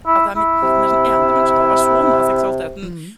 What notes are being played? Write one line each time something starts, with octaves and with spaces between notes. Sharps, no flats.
E4
E4
C3